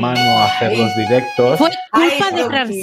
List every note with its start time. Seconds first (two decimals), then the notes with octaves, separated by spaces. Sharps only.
0.15 F#5
0.76 F#5
1.06 G#5
1.37 F#5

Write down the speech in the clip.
mano, a hacer Ay. los directos. Fue Ay, culpa de Francis.